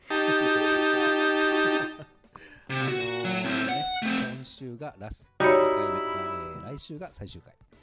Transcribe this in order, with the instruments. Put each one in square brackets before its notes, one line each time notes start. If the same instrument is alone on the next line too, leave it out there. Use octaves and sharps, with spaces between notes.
[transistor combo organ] D#4 G4 A5
[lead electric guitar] C3
F#4
F#3
C4 E4
F#5
A3 C4
[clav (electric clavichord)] G3 D#4 [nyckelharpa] E4 [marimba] F#4 C#5